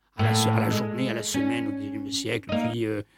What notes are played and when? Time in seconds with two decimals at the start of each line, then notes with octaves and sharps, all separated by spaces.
0.19 A2 A#3
0.70 G#3
1.34 C#4
2.49 A#3 D#4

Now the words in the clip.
à la, à la journée, à la semaine au XIXe siècle, puis euh,